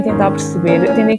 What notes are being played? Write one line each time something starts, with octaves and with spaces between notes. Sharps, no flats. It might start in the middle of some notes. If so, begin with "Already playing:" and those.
Already playing: C#4
G#2 D#3 G#3
A2 F3 A#3 C#4
C#4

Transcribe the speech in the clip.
tentar perceber, tendo em